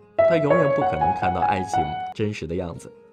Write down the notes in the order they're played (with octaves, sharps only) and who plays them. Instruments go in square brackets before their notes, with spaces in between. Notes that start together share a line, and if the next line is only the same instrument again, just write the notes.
[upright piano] E5
C#5
F#5
G#5
F#5
G#5
F#5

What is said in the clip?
他永远不可能看到爱情真实的样子。